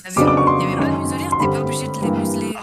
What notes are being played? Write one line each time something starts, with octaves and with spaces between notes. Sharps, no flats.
F2 C#3 F#3 B3 D4 D6
D6
C#6
C6
F#2 D#3 G#3 C#4
C6
G2 D3 G3 C4 B5
G2 E3 G3 A#3